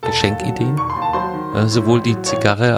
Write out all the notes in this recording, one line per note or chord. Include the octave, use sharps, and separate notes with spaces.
E1 A4 A5
D#2
F#3
D#3
E1 C#6
C6
D#2
A5
F#3 C5 C6
D#3
A1
A2
A1
F#3
A1 C#5 C#6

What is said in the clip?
Geschenkideen. Äh, sowohl die Zigarre